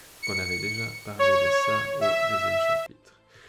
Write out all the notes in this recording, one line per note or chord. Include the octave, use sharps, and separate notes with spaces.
C#7
C#5
E5